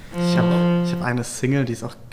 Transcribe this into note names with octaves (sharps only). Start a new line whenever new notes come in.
F3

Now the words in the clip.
Ich habe hab eine Single, die ist auch